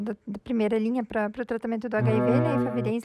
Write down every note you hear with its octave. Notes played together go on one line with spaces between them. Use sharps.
B2